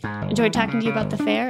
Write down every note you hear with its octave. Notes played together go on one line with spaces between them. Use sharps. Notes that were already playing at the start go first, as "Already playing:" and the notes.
G#2
G1
E3
C2
C#3
C#3
G1
D4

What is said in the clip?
enjoyed talking to you about the fair.